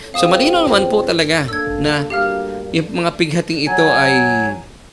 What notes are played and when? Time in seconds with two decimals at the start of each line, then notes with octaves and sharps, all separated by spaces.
0.14 C#2 C4 F5 D#6 E7
1.48 A#3 D4 A4 E6 G#6
2.10 D2 G3 A#3 G4 F5 F6
3.67 F#3 G#5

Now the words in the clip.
So malinaw naman po talaga na yung mga pighating ito ay